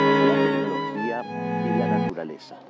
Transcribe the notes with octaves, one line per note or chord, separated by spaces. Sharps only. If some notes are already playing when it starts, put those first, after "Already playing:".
Already playing: D#3 G#3 C#4 B5
A#5
B5
A5
A2 F3 G#3 B3 G#5